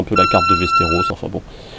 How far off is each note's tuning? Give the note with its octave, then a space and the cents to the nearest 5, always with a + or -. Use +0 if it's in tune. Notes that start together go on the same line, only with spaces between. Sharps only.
E6 +40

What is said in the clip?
un peu la carte de Westeros. Enfin bon,